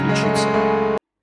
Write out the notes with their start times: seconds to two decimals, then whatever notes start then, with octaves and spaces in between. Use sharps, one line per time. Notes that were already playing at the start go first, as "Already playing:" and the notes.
Already playing: C#2 C#3 F#3
0.09 G#3
0.23 C#3 A3
0.36 G#3
0.54 C#2 A3